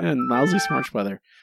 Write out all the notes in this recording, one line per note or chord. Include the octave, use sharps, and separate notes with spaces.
E6
A4
G5
D6